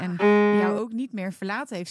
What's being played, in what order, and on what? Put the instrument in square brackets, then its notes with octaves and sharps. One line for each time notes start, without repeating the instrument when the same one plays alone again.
[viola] G#3